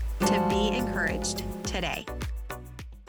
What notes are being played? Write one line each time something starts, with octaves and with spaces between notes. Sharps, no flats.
F3 G3 G#3 F#4 C5 A5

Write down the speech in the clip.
to be encouraged today.